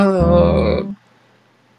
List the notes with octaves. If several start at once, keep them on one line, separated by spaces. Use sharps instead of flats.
D#2 G3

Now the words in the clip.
呃，